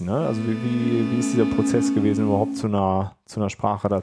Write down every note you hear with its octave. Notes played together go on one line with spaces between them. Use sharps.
A3 B3
C#4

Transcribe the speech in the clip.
Ne? Also wie, wie, wie ist dieser Prozess gewesen, überhaupt zu einer, zu einer Sprache da